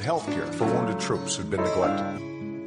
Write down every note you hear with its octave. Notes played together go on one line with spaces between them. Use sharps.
D4
F#3 A3 C#4 F4
D#4 E4 A4 C#5 C6
G2 D4 F5 E6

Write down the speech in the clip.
health care for wounded troops who'd been neglected.